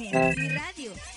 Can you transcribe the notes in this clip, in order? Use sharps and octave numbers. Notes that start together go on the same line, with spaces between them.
C3 E3
D#3